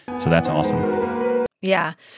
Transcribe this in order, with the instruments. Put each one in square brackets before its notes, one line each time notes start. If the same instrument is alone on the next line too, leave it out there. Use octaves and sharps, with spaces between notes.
[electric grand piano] B3 [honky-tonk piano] G#5
[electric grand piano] E3 [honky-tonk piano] F#5
[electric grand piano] D#4 [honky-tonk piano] C5
[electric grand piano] G#3 [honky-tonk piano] B4
[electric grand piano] F#4 [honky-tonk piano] A#4
[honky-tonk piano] B4
[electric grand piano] A#3 [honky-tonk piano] A#4
[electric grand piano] B4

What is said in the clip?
So that's awesome. Yeah.